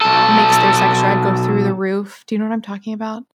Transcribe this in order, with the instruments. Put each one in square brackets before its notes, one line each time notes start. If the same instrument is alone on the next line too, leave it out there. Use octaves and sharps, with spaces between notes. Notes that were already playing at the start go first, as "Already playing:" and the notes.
[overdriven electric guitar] B1 A4